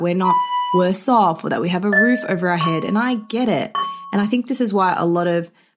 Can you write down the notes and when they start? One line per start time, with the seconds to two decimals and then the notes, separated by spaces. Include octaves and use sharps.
0.22 B5
1.93 D#5
2.61 C#6
3.75 C#6